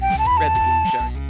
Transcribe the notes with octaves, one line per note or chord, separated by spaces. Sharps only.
G5
A5
B5
A5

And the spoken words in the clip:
Read the Game Shark,